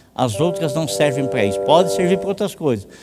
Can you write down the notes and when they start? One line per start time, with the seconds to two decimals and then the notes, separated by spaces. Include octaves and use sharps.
0.34 G3
0.86 G2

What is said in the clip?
As outras não servem para isso. Pode servir para outras coisas,